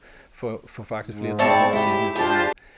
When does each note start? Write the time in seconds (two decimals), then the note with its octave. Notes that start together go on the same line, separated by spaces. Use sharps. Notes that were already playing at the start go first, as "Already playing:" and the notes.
1.03 G#2
1.39 C4 E4 C#5 D5 A5
1.73 E4 G4
2.16 D4 F4 G4 G#4 C5 A5